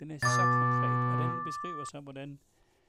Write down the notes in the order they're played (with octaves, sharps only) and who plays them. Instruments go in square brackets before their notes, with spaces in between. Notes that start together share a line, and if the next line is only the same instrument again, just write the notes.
[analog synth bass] B2 [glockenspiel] D6 A6